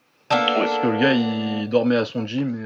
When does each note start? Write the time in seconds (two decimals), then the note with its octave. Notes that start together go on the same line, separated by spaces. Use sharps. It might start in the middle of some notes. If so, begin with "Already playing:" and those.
0.30 A#3 B3 D4 A4